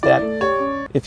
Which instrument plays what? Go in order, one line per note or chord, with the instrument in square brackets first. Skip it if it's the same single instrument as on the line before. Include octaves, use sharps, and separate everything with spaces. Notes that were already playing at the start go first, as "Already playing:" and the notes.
[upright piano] E4 [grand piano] D5
[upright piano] A3
[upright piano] G4 [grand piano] C#5
[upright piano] C#4